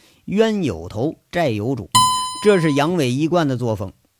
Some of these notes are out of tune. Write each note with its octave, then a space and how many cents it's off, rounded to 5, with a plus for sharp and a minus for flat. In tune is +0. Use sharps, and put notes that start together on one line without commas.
B5 +40